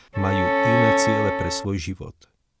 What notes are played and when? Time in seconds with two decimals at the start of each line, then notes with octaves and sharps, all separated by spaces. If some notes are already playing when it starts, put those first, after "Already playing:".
0.18 C#4 A4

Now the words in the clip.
majú iné ciele pre svoj život.